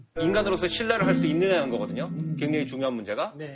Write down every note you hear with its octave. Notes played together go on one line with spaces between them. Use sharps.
E3 F3 A#3 C4